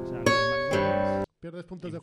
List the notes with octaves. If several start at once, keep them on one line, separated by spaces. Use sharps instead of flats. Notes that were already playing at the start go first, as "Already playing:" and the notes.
Already playing: C3 F3 G#3
C#5
G2 G3 C4